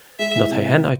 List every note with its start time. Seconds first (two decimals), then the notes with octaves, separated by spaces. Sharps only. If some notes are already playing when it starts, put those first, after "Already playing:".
0.19 G#3 E5
0.35 E3
0.51 C3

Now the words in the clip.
en dat hij hen uit